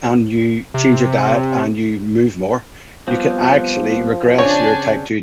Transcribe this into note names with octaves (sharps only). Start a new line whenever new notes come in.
C3
F3 G3 B3 C4
C#3 C4 D4 C#5 G#5